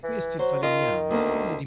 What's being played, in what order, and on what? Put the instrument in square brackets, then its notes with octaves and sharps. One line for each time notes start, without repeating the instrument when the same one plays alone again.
[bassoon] E3
[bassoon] F#3 [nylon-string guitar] C5
[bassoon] D#3 [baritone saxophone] F4 [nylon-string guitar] D#5
[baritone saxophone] D2 [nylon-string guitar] A#3 B3